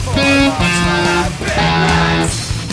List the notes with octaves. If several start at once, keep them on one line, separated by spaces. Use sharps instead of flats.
C#4
F3
E3 G#4